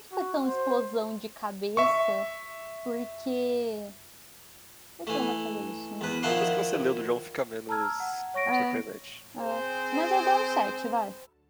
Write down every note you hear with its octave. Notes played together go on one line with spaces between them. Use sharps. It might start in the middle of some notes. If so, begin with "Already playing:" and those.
F#4
C5
E5 C#6
E3 A3
E2 B4
D#3 F3 E4 F#5 B5 C6
A5 A#5 E6 F6 G#6
F#5
C#5 C#6 A#6 D7
C4 G#4 C5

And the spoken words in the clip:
que foi tão explosão de cabeça, porque. O John vai fazer isso, né? Depois que você leu do John, fica menos É, surpreendente. é. Mas eu dou um 7, vai.